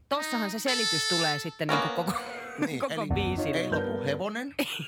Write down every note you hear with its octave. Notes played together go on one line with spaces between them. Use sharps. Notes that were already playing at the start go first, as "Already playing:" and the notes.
D#4
A4
A#3 B3 C#4 A#4
F#1 E2
D#4 F4 C#5
G2 B3 A#4 G6